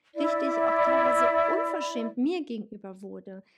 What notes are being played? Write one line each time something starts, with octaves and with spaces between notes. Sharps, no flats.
E4 D5